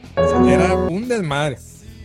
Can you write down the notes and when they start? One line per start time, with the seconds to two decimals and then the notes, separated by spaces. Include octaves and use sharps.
0.17 E2 C#5
0.34 F#3 B3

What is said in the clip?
Era un desmadre.